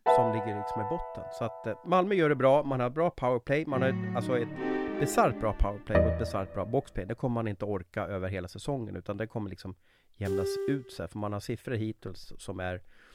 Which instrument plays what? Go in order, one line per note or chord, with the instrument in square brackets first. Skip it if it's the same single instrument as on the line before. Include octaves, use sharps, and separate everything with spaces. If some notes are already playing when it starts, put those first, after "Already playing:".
[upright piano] B4 E5 F#5 A5
[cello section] A2 F#3 B3 F#4
D3 D#4 F#4
C4 D#4 F#4 G4 A4
G#3 F4 G4
D4
[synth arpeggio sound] E2 E3 G3 E4 D5 D#5
[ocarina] G4